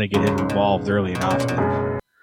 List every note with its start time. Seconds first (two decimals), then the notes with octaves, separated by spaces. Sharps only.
0.14 C#2 F#2 C#3 G#3
0.27 F#2
0.38 G#2
0.50 B2
1.15 B2
1.21 C#3
1.30 B2
1.40 A#2
1.48 B2
1.58 F#1 F#2 C#3 G#3